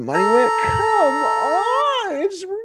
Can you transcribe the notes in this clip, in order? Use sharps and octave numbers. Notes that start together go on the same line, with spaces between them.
A4 A#5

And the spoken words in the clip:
money went. Come on, it's